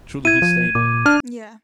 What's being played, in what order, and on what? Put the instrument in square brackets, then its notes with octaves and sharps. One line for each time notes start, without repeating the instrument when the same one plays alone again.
[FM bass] E4 [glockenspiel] G#6 D#7
[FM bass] F3
[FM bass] A#2 [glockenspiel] D6
[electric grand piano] D4 F6